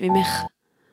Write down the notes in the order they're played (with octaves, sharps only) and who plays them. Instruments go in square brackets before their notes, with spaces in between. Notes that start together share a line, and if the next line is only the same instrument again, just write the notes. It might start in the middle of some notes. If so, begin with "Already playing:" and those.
[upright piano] F1 [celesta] G5 A5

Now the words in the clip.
ממך.